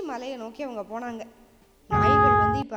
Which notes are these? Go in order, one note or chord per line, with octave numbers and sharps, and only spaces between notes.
C#2 F#2 A2 G#4